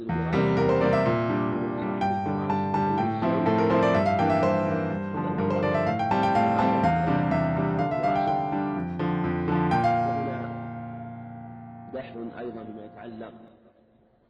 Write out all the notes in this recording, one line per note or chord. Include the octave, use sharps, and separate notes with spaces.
E2
C3 G3 A#3
E2 A#4
C5
C3 G3 A#3 D5
E5
A#2
G3 D4
A#2
G3 D4
G2 G5
D3 G3
G2 A5
D3 G3 A5
A2 G5
F3 C4 E4
A2 A4
A#4
F3 C4 E4 C5
D5
G2 E5
F5
E3 A#3 D4 G5
E5
G2 C5
E3 A#3 D4
G2
D3 F3
G2 A#4
C5
D3 F3 D5
E5
A2 F5
G5
G3 C4 A5
G5
A2 F5
G3 C4 A5
E2 F5
C3 G3 D4
E2 E5
C3 G3 D4
D3 F5
E5
G3 D4 F5
G5
D3 G5
G3 D4
F2
D3 F3
F2
D3 F3
A#2 G5
F5